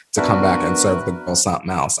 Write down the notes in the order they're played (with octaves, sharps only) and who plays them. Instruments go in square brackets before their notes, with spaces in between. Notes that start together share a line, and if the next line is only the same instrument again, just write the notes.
[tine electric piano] B3 D4 E5 [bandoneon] F#4 A#4 B4